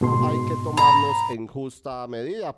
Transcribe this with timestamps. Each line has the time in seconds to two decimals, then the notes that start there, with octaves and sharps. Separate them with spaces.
0.01 G#2 B2 C6
0.77 A#5 B5